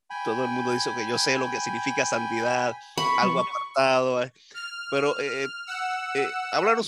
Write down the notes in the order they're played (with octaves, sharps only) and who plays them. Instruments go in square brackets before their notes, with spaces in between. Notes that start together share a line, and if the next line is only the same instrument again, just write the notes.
[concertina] G5 G#5 B5
[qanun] B5 [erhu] C#6
[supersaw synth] F6
F#5 E6